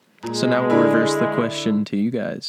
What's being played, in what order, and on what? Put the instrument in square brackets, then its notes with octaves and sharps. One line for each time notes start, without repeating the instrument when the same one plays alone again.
[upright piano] A#2 [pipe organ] G#3
[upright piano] D3 D4 E4